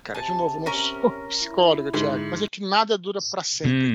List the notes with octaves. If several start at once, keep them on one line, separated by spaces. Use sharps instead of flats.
C3 G#5 A5
C#4 A#4
E4
G#2 D3 C6